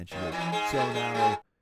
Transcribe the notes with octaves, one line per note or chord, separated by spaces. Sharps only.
D#2 D#3
E2 E3
G#2 G#3
A2 A3
G#2 G#3
A2 A3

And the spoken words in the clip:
And she goes, so now